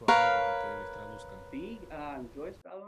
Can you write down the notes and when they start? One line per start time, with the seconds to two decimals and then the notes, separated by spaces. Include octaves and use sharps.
0.08 A#4 B4 C#5 F5